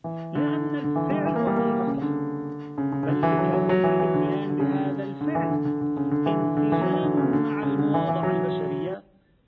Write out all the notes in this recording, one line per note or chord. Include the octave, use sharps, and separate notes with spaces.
E3
D3
D3
E3
G3
E3
A#3
G3
A#3
C#3
D3
C#3
C#3
C#3
D3
E3
F#3
F#3
F#3
E3
E3
D3
D3
C#3
D3
E3
D3
D3
D3
C#3
D3
E3
D3
D3
E3
F#3
E3
D3
C#3
D3
C#3
D3
E3
E3
F#3